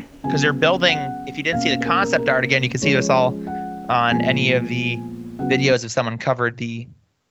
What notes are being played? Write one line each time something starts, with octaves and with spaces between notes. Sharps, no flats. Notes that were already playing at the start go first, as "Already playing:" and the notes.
C#3 F#3 B3 G#5
F#5
B2 A#3 C#4 F5
F5
A#4
A#4
A#4
F3 G#3 C#4 C#5
F#5
A#2 F3 G#3 B3 G#5
C#3 F#3 B3 F#5